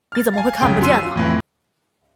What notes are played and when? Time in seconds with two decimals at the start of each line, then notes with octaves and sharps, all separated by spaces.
0.12 F6 A6
0.34 F5 G#5
0.60 F1 F#2 C#3 G5
0.81 F#2 F#4 C6 E6 D#7
1.00 F4
1.15 F2 A2 E3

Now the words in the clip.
你怎么会看不见呢？